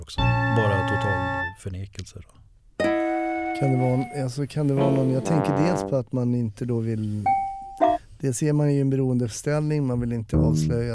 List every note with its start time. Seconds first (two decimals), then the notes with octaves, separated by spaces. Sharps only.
0.18 A#1 C#3 C#4 A5
2.80 E4 D#5 F#5
4.77 E3 F3 A3
5.23 G2
7.26 G5
7.80 D#4 F#4 E5 F5 A#5 D6
10.34 D#2